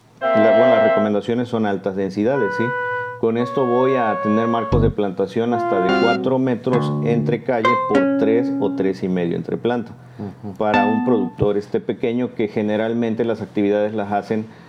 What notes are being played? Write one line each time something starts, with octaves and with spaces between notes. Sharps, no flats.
A#3 C4 C5 E5
B4
C#5
G1
F4
G3 C4 F#4 F5
D2
C5
C#4
B3 A5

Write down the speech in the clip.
bueno, las recomendaciones son altas densidades, ¿sí? Con esto voy a tener marcos de plantación hasta de 4 metros entre calle por 3 o tres y medio entre planta. Para un productor este pequeño que generalmente las actividades las hacen